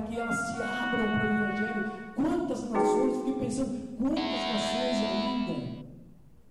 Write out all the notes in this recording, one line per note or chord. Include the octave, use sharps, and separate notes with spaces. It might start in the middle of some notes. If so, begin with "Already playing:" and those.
F5
F#4
D#4 F#4 G#4 B4 G5
E4 F#5